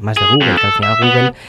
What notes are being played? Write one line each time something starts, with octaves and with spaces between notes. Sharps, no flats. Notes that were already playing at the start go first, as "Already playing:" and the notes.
G#4
F2
A4
E5
B3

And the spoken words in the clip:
más de Google, que al final Google